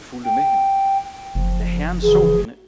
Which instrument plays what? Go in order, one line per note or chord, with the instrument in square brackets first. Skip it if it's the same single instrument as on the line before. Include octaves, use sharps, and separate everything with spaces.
[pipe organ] G5
[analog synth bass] F#1 [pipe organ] F3
[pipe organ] C#3 E3 F3 [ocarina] G#4